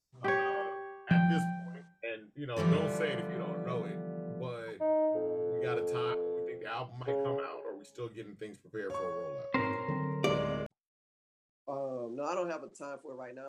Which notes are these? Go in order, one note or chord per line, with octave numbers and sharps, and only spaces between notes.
G4 C#5
F3 G5
D3 E3 F3 G3 B3
D#4
F2
C#3
C#5 C#6
G#2 B2 C4 A#4 C5
D3 F#3 C4
D1 G#3 D5